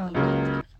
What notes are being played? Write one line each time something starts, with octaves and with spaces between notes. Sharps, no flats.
C#2 C#3 F#3 A#3